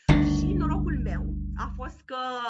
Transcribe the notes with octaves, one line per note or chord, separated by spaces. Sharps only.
G1 D2 D#3 D4